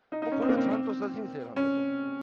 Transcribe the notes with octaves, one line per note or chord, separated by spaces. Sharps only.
D#4
D#4
C#4
C4
A#3
C4
C#4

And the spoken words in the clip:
もうこれがちゃんとした人生なんだと